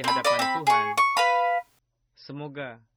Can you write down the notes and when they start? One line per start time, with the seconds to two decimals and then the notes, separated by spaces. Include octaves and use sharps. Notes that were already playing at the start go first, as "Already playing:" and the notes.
0.04 C4 B5
0.25 D5 D#5 B5
0.39 C4 B5
0.67 G#4 C#6
0.98 C#6
1.17 B4 F5 B5